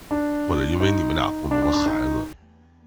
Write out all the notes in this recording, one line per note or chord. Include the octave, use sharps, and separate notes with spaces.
D4
D#4
D4
D4
D4
D#4